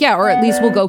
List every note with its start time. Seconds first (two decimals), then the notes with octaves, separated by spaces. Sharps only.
0.22 B3 F#5
0.47 D5